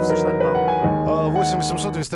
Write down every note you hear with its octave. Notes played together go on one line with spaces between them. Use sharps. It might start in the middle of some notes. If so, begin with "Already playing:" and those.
Already playing: E2 D#3 F#3 B4 D#5
A#4
A#4
B4
F#5
G#5
D#2 D#3 G#3
F#5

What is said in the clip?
все шлагбаумы. 8 800 200